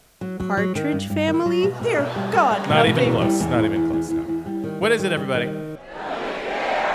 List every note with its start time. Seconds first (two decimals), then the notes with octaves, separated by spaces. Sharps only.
0.21 F#3
0.40 F#3
0.57 F#3
0.75 D#3
0.92 G2
1.10 G2
1.27 D#3
1.46 F#3
1.63 B2
1.81 B2
1.98 B2
2.16 G3
2.33 G3
2.51 G3
2.70 B2
2.87 B2
3.04 E2
3.22 G3
3.40 E2
3.57 E2
3.76 E2
3.93 E2
4.10 E2
4.28 E2
4.46 G3
4.64 D#3
4.82 D#3
4.99 G3
5.17 G3
5.34 D#3